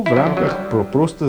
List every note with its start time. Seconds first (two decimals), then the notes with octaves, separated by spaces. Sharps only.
0.06 E4
0.16 F#3
0.27 D3
0.37 F#3
0.47 G3